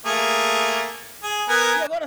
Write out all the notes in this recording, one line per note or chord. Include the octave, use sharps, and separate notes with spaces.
A3 A#3 G#4
G#4
B3 A#4 G#5